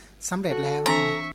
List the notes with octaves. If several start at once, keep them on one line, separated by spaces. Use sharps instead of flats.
F#4 A4
E3 C4 D4 E5 A#5 C#6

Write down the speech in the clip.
สำเร็จแล้วเนี่ยนะ